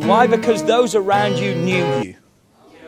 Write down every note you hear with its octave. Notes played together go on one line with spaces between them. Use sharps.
F#3 A3 A#4
D#4
C3 B3
C#3 F3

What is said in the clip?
Why? Because those around you knew you.